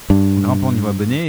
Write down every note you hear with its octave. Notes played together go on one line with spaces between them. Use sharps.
G2